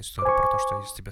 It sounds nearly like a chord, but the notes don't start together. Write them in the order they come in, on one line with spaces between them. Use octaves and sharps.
D6 C5 G#5 C#6